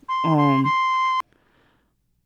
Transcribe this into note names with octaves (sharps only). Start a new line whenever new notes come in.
C6
C6
C6